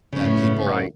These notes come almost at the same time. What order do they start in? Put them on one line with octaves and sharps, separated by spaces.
C#3 C#4 B3 A2